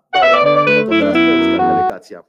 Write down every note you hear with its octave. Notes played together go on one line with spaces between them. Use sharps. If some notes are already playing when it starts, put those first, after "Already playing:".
F#5
B3 E5
D5
D3 D5
D5
A3 B4
F#2 E4
D4
B3 E4
F#2
E2 F#4